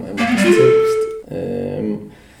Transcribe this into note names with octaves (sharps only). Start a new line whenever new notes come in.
A#3
B3
G3
F4
A4